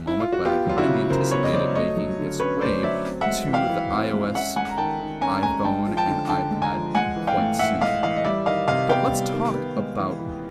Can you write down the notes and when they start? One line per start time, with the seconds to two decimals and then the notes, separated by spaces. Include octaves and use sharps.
0.07 E4
0.20 F4
0.33 F#4
0.45 B3 F4 G4
0.67 F#3 F4
0.78 E4 F#4
0.89 C#3
1.10 C#3 A#4 C5
1.31 B3 B4 C#5
1.43 D#5
1.53 F#3 C5 D5
1.75 A3 C#5 D#5
1.97 F#3
2.18 D3
2.40 C#4 B4 C#5
2.61 A3 C5 D5
2.83 F#3 D5 E5
3.05 C4
3.21 G#3 E5 F#5
3.48 E3
3.53 F5 G5
3.69 E3
3.92 C4
4.13 G#3
4.35 C#4 E5 F#5
4.56 G#3 F#5 G#5
4.69 A#5
4.78 D#3 G5 A5
5.00 D#3
5.21 C#4 G#5 A#5
5.43 G#3 G#5 A#5
5.65 G#3 G5 A5
5.87 F3
5.97 G5 A5
6.08 D3
6.29 D3 G5 A5
6.51 G#3
6.62 G#5 A#5
6.73 F3
6.94 G#3 F#5 G#5
7.16 E3
7.27 F5 G5
7.38 A2
7.59 A2 E5 F#5
7.81 G#3 D#5 F5
8.03 E3 D#5 F5
8.17 D#5
8.24 G3 D5 E5
8.46 D#3 D#5 F5
8.67 C3 D#5 F5
8.89 B3 F5 G5
9.11 G3
9.33 D#3
9.54 B3
9.76 G#3
9.98 E3
10.19 E3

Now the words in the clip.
moment, but I highly anticipate it making its way to the iOS, iPhone, and iPad quite soon. But let's talk about